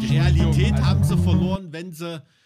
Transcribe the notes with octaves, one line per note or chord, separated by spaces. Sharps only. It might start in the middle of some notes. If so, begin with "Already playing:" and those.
Already playing: A3
C#3
D#2
C#3 G#3
D#2
G#3
C#3
F#2 G3
D3
F3
F#2
D3 F#3